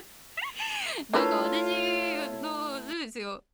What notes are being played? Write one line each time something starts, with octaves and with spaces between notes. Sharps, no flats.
A3 D4 E4 F4 A#4 B4 C#5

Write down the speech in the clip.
なんか私の、そうですよ。